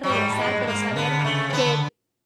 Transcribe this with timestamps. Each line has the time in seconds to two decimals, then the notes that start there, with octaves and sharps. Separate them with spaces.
0.03 F#3
0.09 G#2 G3
0.29 A2
0.38 G#3
0.48 G2
0.60 G2
0.67 G#2 A#3
0.96 D3 B3
1.19 A#3
1.24 C#3 A3
1.50 C4
1.53 D3 B3